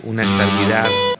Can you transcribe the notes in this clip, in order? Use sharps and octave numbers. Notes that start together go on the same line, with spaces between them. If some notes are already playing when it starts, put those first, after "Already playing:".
G2
B4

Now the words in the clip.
una estabilidad